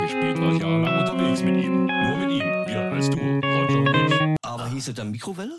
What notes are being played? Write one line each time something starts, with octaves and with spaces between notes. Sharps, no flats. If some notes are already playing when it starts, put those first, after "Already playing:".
Already playing: G#4
C4
E3
E3
F#3 E5
C4
F#3
C4
F#3 G#5
C#4
F#3 D#5
F#3
C#3
C#3
C#3 C#5
C#3
C#5
D#3 C5
C#5
D#3